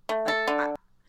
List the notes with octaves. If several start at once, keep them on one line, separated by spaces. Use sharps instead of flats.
A3
A4
D3